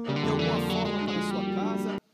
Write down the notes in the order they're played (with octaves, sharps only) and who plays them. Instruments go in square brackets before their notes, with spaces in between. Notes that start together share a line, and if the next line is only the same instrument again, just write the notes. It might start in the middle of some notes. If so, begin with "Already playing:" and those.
Already playing: [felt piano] A#3
[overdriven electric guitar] C#3 [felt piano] G3
[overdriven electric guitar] D3
[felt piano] F2
[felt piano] D3 [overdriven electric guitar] E3
[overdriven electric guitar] F3 [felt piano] A#3
[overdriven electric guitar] F#3 [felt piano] G3
[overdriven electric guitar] G#3 [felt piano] F#4
[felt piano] D4
[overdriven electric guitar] G#3
[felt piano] F3
[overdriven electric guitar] G3 [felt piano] A#3
[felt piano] F#4
D4
A#3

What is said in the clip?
de alguma forma para a sua casa,